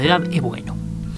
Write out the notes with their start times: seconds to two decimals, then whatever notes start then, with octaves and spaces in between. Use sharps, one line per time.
0.05 G#2 F3 B4
0.64 A1